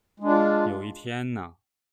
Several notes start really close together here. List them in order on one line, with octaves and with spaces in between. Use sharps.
G#3 D4 F4